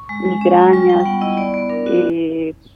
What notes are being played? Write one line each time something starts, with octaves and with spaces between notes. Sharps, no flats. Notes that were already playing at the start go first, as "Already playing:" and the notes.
Already playing: C#6
G#3
G#3
C#4
F4
G3 C#6
G3 G5
G5
B3 F#5
E4 D#5
B3 D5
B3
D4 A#4
F#4